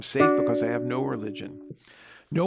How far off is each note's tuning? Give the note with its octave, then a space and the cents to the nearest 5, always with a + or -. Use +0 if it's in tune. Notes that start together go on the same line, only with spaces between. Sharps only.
D4 -15 F#4 +0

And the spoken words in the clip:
safe because I have no religion. No